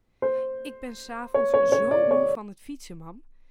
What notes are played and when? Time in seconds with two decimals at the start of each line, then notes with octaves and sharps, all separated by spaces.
0.22 C5
1.34 C#5
1.54 C#5
1.72 C#5
1.91 D5
2.11 C#5